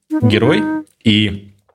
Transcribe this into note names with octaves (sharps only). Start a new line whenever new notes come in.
D#4
B3
F4
D#4